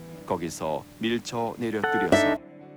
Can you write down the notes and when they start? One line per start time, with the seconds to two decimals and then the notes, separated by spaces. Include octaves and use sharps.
1.84 A4 F#5
2.12 D4 D#4 A4 E5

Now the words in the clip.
거기서 밀쳐 내려뜨려서